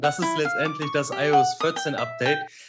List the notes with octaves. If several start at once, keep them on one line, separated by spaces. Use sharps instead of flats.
F#5
E4
F5
D6
C#6
G4
F#5
D#6
G5
E5
G5